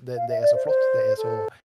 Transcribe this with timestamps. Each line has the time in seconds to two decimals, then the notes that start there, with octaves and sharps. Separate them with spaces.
0.16 F5
0.29 E5
0.42 D5
0.54 C5
0.67 C5
1.17 A4